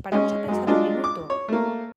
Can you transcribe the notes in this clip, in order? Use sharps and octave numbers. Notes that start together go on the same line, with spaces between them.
G#3 C#4
F#2 G#3
F#3 G#3 D4 F4
D6
C#5
A3 A#3